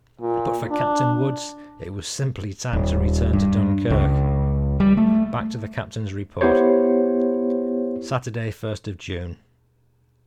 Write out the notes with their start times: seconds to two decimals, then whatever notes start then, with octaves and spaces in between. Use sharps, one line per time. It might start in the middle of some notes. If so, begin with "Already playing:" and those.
0.21 A#2
0.71 D4
2.73 D#1
3.33 G2
3.90 C#2
4.80 G3
4.97 A3
6.41 B3 E4 G4 C5 C#5